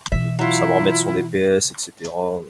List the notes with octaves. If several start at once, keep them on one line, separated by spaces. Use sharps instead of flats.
B2 E3 E5
F#3 E4 F4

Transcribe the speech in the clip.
savoir mettre son DPS, etc.